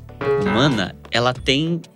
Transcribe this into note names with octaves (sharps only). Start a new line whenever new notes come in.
C#3
B1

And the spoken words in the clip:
humana, ela tem